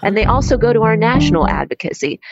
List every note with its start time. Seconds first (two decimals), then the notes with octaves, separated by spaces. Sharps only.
0.21 G1 C2 F#2 A#2
0.48 G1
0.61 D3
0.83 E3
1.14 E1 D#3 G3 D4
1.40 D1 G#1 G3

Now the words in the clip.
and they also go to our national advocacy.